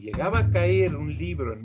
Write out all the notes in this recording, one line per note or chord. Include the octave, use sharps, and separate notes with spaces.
D#3 F3
E2 G#2
E2 A2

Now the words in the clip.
llegaba a caer un libro en